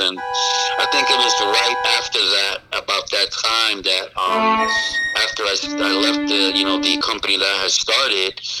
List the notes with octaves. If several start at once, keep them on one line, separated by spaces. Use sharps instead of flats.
B4 G5 G#5 B5
A3
A#6
D4
D4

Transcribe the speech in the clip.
And I think it was right after that about that time that um, after I, I left the you know the company that I had started,